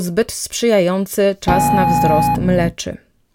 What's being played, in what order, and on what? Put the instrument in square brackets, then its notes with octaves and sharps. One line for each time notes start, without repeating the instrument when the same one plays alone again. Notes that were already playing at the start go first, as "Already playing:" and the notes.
[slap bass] A#1 D3 B3 [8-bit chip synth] G#5